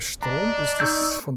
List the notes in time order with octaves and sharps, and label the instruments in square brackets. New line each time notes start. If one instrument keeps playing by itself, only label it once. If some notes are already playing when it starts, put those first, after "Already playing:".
[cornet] D4 [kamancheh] D5 D#5 [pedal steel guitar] A#5
[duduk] D#4 [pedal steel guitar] C#6 E6 G6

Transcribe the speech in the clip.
Strom ist es von